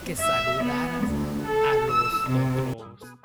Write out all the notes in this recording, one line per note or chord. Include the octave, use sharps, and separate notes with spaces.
E5
B3
D2
A4
E6
C3